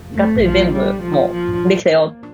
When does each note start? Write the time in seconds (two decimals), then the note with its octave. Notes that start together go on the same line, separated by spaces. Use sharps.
0.14 A3
0.43 F3
0.73 G3
1.02 F3
1.32 F3